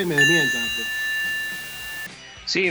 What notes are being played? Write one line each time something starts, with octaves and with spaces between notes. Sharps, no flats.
A6 F7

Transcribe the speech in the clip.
y me desmienta. pues. Sí,